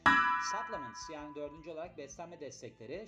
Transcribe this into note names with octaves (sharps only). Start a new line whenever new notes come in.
B5 D6 E6 F#6 G#6 A#6